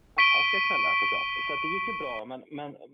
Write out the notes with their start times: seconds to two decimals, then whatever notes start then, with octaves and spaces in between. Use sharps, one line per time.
0.18 C#6 B6 D7 D#7 G7